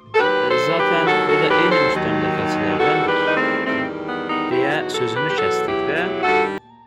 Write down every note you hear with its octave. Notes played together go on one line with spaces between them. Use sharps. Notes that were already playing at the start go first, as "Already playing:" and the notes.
A4
D#2 D#3 F#3 G4 B4
A4 C5
G4 B4
D#2 D#3 F#3 F#4 A4
F#4 A4
G4 B4
A4 C5
D#2 D#3 F#3
E2 D#3 G3 F#4 A4
G4 B4
D#4
A3 C4
E2 D#3 G3 A3 C4
B3
B3 D#4
E2 B2 F#3 C4 E4
G4
D#4 F#4
F#4 A4
G4 B4
G4
E2 B2 F#3 F#4 A4
E4 G4
E4 G4
G2 D#3 G3 F#4 A4